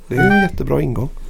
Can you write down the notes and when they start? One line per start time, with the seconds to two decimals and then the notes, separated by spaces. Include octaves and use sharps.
0.18 F#5
0.30 G5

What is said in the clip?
Det är ju en jättebra ingång.